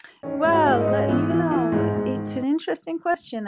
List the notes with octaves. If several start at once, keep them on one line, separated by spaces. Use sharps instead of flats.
D#3 C#4
G#2
F#4
G#2 E4
D#4
G#2
C#4
E3 B3
E3
E3
G#2
G#2
D#3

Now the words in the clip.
Well, you know, it's an interesting question.